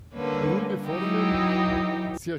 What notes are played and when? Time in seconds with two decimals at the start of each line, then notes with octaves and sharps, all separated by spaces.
0.13 D3 G3 A#3 C#4 B4
0.84 E3 F#3 D#4 E4 G4